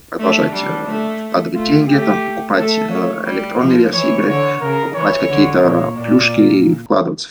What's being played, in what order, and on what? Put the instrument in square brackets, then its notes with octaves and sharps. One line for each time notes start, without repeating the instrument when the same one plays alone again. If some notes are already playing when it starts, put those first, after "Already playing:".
[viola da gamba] A3 [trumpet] D4
[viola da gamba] G3
A3
[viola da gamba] A3 [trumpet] F4
[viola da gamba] A3 [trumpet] G4
[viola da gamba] A3 [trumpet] A4
[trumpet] C#5
[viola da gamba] G3
F3
[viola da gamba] E3 [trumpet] C#5
[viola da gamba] D3 [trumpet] C#5
[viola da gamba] C#3 [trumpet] A#4
[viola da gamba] E3 [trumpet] C#5
[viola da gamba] D3
[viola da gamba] A#2 [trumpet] C#5
[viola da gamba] A#2 [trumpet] D5